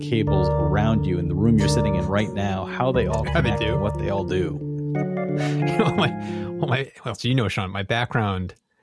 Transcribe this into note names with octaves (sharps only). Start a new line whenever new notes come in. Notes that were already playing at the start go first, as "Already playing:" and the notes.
Already playing: D3
D2 A#4 D5
D3
D3
D2
G#2 A#4 D5
F#3
F#3
F#3
D2 B4 D#5
A#4 D5
D2 G#5 B5
A#4 D5
D2
F3
D3
D3
F#3 D#5 F#5
D5 F5
D3
D#5 F#5
F3 F5 G#5
G#2
F3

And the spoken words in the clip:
cables around you in the room you're sitting in right now, how they all connect they and what they all do? you know, my, well, my, well, so you know, Sean, my background